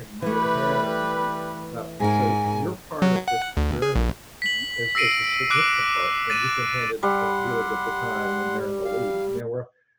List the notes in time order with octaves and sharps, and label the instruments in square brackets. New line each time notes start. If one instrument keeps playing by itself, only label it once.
[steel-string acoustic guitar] E3 A3 [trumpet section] G3 B4
[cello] G#2 [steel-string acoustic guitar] G#4 A#4 [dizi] G#5
[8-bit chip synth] F#3
F#5
D2
G#4
A#1
[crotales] B6 F#7
E6 A#6 C7 D7 D#7
D6 F#6 D7 D#7
A6 D#7 E7
[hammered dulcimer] G3 [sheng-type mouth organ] F#5 C6
[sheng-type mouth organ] F5